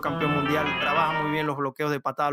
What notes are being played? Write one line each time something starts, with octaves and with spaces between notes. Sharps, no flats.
E3
F2 A4
F2 A4
G4
G3 F#4
C3 G#4
G3 A4
D#3 A#4
G3 A#4